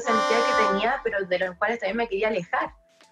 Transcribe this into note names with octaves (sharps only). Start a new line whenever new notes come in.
C4 D4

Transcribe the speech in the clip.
sentía que tenía, pero de los cuales también me quería alejar,